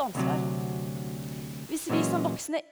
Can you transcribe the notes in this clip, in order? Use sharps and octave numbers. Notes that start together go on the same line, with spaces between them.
D2 C3 F#3
A#2 E3 F#3 G#3 C#4